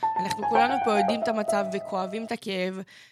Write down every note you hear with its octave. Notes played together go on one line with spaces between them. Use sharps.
A5
A5
A5
G#5
G5
F#5
F#5
F5
D#5
E5
E5